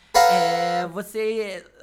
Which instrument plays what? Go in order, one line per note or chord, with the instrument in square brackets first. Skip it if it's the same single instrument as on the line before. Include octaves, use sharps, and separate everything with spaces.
[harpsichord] A4 B4 C#5 F5 F#5 A#5